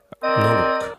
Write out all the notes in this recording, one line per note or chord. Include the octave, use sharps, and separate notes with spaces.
C4 A#4 D5 D#5